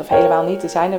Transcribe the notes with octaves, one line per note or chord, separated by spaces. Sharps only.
A#4 C#5 G5